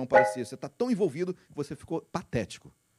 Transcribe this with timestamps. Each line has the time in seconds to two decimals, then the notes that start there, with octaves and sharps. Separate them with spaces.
0.14 C5 D#5 G#5 F#6 A#6 B6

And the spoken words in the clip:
um parecer. Você está tão envolvido que você ficou patético.